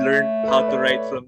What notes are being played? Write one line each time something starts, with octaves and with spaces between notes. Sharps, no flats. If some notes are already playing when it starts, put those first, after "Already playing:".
Already playing: A3 C#5
A4
B4
D5
C#5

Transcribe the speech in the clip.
learn how to write from